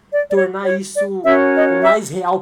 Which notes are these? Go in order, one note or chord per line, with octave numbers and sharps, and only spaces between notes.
D5
D5
C#5
C#5
D5
C#4 F#4 A#4 C#5 E5
D#5
E5